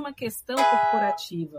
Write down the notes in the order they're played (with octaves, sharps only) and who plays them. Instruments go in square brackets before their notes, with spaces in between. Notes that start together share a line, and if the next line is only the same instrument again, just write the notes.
[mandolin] G#4 B4 E5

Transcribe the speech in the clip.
uma questão corporativa.